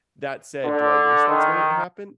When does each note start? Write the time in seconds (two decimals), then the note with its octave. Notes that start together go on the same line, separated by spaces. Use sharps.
0.65 D3
1.28 D#3